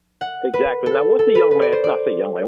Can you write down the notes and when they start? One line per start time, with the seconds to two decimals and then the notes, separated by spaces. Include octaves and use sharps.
0.21 F#5
0.54 B4
0.86 A4
1.19 A4
1.35 B4
1.51 B4
1.62 D5
1.72 C5
1.84 D5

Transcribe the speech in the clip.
Exactly. Now, what's the young man? Not say young man.